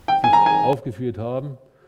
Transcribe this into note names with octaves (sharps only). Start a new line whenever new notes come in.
G5
G#5
A#5
G#5